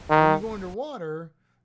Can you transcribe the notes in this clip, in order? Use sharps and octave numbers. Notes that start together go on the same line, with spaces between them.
D#3